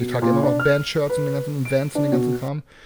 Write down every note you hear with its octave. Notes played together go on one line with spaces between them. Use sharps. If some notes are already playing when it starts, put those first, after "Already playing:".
B2
A#2
D4
F6
B4
D7
D4
B2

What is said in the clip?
Ich trage immer noch Bandshirts und den ganzen und Vans und den ganzen Kram.